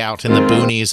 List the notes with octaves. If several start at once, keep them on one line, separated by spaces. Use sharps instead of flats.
D#3 G#3 C4 F4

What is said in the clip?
out in the boonies